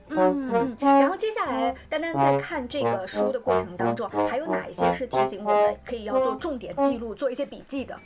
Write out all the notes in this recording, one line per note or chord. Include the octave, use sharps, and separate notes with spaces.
F#3
A#3
C#4
C4
C#3
A#2
G#2
F#2
A#2
G#2
F#2
F2
C3
G#3
C4
C#4